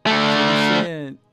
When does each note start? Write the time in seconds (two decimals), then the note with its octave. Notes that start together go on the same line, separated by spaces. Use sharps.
0.07 D3 A3